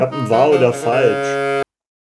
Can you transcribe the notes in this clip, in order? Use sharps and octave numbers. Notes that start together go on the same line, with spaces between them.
D#4
F#3
F3
C#3
D#3
C#3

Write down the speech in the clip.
hab ein wahr oder falsch.